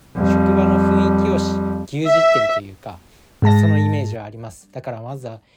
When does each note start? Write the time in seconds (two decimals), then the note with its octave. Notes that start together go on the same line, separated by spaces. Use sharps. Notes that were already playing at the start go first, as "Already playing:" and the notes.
0.17 F2 G3
2.07 E5
3.42 G#2 G#3 A5 A#6